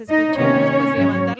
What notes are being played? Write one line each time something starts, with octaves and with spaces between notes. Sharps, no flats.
D#4 D#5
C3 D#3 A#3 C#4 D#4 C#5
G#2 F#3 C#4